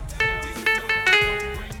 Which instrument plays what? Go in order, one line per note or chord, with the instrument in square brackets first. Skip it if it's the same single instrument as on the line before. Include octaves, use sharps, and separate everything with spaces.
[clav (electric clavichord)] A4
A4
A4
F#4
G#4